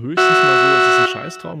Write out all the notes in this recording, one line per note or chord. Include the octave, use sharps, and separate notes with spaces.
F#4 E5